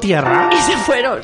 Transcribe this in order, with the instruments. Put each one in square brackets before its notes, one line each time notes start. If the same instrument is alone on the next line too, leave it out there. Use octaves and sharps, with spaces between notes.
[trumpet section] C4 D4 G4 [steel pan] F4 F#5 A5 [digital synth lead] A#5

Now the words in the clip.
tierra. Y se fueron.